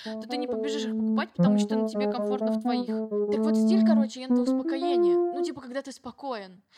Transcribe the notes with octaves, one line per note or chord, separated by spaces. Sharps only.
A3
B3
B3
A3
F3
G#3
A3
G#3
G#3
A3
B3
A3
G#3
G#3
A3
B3
C4
E4
F4